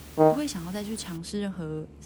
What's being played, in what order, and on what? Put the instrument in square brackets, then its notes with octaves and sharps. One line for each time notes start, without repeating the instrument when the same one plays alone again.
[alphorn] D#3